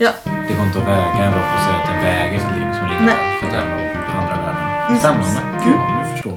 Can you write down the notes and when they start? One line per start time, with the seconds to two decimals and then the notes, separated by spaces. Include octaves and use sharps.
0.26 D#3 G3 D#4
0.52 D3 F3
0.78 G2 A#2 F4
0.96 G2
1.13 G2 A#2
1.31 D3 F3 D4
1.52 F3
1.57 D#3 G3
1.84 D3 F3 D#4
2.01 C3 D#3
2.19 A#2 D3
2.36 G#2 C3 F4
2.89 G4
3.42 G2 A#2 D#4
3.59 G2
3.77 G2
3.94 F2 D4
4.08 C3 D#3
4.21 D3 F3
4.34 D3 F3
4.47 D4
5.00 D3 F3 D#4
5.13 D#3 G3
5.27 D#3 G3
5.39 D#3 G3
5.52 F3 G#3 F4
5.70 D3 F3
5.88 C3 D#3